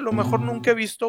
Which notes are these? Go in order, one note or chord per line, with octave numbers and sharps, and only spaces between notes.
A#2
C3
B2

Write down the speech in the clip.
lo mejor nunca he visto